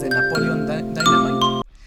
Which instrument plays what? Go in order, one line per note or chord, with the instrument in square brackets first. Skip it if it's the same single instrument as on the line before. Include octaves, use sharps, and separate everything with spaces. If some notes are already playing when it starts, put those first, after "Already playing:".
Already playing: [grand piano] C3 G3 F4 A4 D5
[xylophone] G6
[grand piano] C3 A3 F4 A4 [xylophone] F6
[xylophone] F6
[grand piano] C3 A3 F4 [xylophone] D6
[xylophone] C6